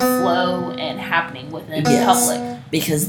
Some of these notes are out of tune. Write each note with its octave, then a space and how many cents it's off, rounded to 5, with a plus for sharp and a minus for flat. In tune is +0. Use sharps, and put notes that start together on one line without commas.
B3 +35
B3 -35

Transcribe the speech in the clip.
flow and happening within Yes. public. because